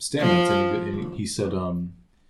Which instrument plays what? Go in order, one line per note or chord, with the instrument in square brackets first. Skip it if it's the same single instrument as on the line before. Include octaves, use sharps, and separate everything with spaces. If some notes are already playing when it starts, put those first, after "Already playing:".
[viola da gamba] F3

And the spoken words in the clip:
Stamets and he and he said, um,